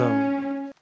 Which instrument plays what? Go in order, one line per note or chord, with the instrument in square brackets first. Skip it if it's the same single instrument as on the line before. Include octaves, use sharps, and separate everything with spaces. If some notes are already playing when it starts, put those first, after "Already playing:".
Already playing: [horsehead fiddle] C#4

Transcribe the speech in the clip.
own.